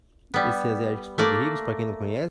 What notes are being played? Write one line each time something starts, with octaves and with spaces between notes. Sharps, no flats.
G3 B3
A3 A#3 D5